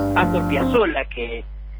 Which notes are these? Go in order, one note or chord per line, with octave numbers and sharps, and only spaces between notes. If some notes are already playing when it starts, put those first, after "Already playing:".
Already playing: G2
F3
C4